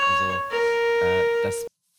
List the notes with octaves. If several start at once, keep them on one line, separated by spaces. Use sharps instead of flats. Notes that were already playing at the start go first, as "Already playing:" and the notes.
Already playing: C#5
A#4